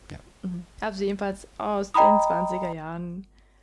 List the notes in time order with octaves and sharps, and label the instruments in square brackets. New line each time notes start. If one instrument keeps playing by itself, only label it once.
[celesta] D#5 G5 A#5 B5 D#6